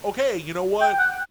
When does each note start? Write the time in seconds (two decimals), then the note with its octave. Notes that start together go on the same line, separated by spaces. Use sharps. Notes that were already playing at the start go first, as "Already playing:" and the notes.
0.81 G5
0.99 F#5